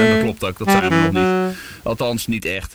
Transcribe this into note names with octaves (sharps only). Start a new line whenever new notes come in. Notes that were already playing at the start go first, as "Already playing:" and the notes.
Already playing: A3
G3
F#3
E3
F#3